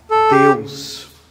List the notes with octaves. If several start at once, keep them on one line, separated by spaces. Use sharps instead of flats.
A4
G4